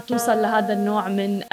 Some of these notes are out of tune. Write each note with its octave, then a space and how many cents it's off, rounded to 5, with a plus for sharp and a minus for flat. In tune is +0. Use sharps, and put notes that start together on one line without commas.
A#3 +20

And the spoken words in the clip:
توصل لهذا النوع من